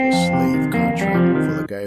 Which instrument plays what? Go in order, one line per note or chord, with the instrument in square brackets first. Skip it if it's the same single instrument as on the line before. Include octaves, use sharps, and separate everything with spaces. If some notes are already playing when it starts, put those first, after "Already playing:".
Already playing: [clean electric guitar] C4
F2
C3
D#3
F2 A#3
F2
G3
C3 F3
D#3